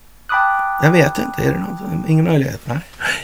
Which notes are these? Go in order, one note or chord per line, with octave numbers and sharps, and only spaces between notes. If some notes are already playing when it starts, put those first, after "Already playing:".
G5 A5 B5 D6 D#6 F#6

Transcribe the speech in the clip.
Jag vet inte. Är det något? Ingen möjlighet? Nej.